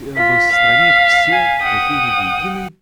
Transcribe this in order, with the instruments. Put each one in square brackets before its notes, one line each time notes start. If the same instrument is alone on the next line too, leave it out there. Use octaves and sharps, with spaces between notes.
[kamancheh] F4 [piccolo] B6
[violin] F5 [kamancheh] F6
[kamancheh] G#5
[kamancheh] F#5 G5 [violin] D#6